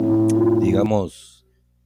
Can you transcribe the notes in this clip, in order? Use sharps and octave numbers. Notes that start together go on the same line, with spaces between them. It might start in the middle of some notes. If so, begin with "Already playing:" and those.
Already playing: A2 C4
F4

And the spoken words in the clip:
digamos,